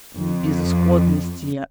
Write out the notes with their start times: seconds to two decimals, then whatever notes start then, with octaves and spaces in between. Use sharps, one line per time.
0.16 F2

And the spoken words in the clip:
и безысходность, и